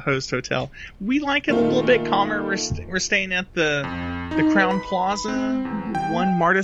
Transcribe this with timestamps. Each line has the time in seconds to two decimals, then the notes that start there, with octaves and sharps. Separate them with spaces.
1.48 A#2 D#3 A3 F4
3.84 F2
4.31 D#4
4.56 B4
4.71 B5
5.28 C4
5.65 E2
5.95 G5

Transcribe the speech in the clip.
host hotel. We like it a little bit calmer. We're st- we're staying at the the Crowne Plaza, one MARTA